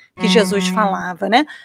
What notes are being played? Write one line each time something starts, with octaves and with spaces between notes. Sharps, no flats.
F#3
F#3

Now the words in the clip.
que Jesus falava, né?